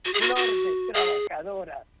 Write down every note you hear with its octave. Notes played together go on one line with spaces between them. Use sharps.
F#4
G#4
F#4
F#4
G#4